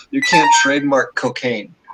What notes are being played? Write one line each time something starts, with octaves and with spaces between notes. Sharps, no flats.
B6
A5
A#5
G6